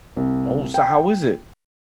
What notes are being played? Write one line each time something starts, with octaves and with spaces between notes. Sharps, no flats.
C2
G5